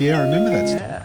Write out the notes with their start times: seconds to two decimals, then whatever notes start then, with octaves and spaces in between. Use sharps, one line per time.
0.08 F5
0.14 F4 D#5
0.32 F4
0.52 G#3